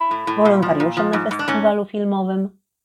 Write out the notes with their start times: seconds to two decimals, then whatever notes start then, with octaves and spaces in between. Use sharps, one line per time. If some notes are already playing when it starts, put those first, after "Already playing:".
Already playing: E4
0.11 A2
0.27 A2
0.45 A#2
0.62 F3
0.80 A#2
0.97 F3
1.13 G#2
1.31 G#2
1.39 D4
1.48 G#2 C#4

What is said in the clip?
wolontariuszem na festiwalu filmowym,